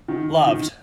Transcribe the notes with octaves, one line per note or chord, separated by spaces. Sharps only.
D#3
D#3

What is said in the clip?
loved.